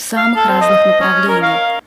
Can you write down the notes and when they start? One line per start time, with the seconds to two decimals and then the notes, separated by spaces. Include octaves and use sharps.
0.17 F5
0.36 A4
0.48 C4
0.61 D#5
1.01 C#4
1.28 A#4
1.42 F5